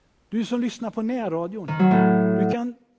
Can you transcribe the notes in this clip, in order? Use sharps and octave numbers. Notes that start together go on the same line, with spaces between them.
D#3
F#3
A2